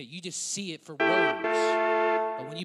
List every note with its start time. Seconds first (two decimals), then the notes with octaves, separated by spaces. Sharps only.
1.00 A3 E4 G4 G5
1.44 A3 F4 A4